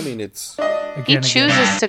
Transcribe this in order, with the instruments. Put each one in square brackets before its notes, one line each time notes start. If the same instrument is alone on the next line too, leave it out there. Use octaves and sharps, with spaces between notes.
[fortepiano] D4 D#5
[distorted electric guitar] G2 [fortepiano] D5 E6